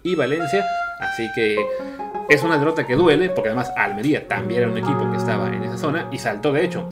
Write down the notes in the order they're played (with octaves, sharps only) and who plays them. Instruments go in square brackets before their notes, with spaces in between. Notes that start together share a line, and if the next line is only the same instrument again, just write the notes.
[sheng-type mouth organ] E6
F5
G5
[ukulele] C5
C#4
G#4
G#4
C5
A4
A4
A#5
F#4
C#5
F#5
G5
[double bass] A#2 F#3
[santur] A#3 G#4
[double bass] F3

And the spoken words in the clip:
y Valencia. Así que es una derrota que duele, porque además Almería también era un equipo que estaba en esa zona y saltó de hecho.